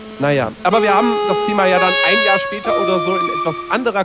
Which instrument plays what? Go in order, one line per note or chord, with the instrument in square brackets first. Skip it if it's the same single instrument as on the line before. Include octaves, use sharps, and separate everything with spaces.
[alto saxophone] G#4
[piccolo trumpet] C#5
[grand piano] F4 D#5 [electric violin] D6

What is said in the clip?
naja, aber wir haben das Thema ja dann ein Jahr später oder so in etwas anderer